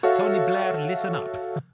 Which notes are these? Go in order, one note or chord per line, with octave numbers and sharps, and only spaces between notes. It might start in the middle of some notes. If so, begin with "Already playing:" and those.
F#4 A4 C#5 E5 F5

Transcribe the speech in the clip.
Tony Blair, listen up.